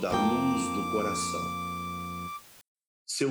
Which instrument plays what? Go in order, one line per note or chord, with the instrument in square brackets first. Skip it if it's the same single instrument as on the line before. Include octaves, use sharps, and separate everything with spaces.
[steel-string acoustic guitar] F2 A#3 G5 [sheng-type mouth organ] D6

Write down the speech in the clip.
da luz do coração. Seu